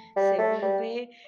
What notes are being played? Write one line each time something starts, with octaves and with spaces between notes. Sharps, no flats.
G3
A3
G3